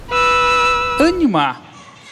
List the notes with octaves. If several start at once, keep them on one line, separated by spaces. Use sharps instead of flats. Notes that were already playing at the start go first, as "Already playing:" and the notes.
B4 E6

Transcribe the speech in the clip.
animar